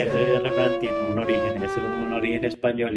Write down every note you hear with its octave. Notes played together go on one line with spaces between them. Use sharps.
F#4 C#5
F4 C#5
E4 D5
F4 C#5
G4
E4